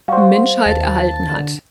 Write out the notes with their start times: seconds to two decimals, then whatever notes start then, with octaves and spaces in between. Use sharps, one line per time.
0.08 G3 F#4 C5 F5
0.66 D#2 A5
1.30 D3